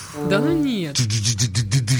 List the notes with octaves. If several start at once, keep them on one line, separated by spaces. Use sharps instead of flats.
D3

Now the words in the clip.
Да ну нет.